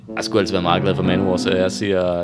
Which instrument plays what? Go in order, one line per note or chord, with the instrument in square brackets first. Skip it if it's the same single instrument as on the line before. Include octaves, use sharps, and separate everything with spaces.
[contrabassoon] A2
[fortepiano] C#2 G#2
[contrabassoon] D2 [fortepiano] A#2 B3
[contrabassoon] C2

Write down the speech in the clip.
Jeg skulle altid være meget glad for Manowar, så jeg siger...